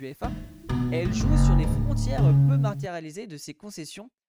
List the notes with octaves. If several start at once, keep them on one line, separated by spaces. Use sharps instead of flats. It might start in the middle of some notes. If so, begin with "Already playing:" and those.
E4
B2
A2
F#1
D1
C#3